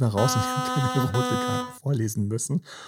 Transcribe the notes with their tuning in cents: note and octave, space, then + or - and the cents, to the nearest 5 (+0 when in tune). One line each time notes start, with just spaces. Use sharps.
B3 +45
B3 +15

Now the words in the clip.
wir raus und ich habe keine Erotikkarten vorlesen müssen.